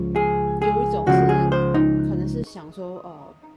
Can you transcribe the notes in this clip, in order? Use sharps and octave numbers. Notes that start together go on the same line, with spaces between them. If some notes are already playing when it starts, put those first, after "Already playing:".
Already playing: C#2 C#3 F3
G#4
G#4
C#2 C#3 F3 F#4
G#4
C5
D#4